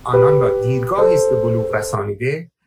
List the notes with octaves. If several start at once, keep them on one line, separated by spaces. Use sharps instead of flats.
G4 B4
A4 C5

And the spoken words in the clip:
آنان را دیرگاهی است به بلوغ رسانیده